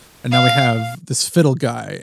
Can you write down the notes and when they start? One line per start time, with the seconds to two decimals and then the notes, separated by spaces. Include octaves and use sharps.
0.31 F5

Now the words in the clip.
and now we have this fiddle guy.